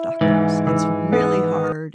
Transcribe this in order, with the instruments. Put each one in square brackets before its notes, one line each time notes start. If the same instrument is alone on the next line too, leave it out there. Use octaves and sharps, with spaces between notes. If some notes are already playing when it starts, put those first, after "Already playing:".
Already playing: [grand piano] E4
[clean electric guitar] G#2 [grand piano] E3
[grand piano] E3
B3